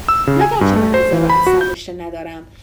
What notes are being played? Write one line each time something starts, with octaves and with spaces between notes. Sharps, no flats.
E6
C#3
G#5
G2
A3
C5
E3
B5
F#4
G6